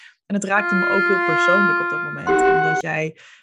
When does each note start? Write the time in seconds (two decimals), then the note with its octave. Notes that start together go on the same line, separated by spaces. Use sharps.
0.57 F4
2.27 F#4 G4 F#5 C6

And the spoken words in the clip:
En het raakte me ook heel persoonlijk op dat moment, omdat jij